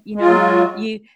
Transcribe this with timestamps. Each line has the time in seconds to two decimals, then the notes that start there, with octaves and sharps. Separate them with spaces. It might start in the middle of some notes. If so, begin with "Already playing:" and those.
0.16 G#3
0.21 F4
0.25 F#3